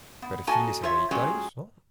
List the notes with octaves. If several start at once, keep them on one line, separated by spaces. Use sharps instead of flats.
B3
A#3 D#4 F#4 A4 G#5 A5
F4 C5 C#5 E5
F#3 G#3 C#4 F4 G4 G#4